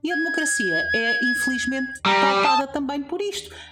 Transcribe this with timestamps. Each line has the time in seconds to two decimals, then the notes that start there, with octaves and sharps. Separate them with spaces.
0.11 G#6
2.06 G3 A#5
2.44 A5 D#6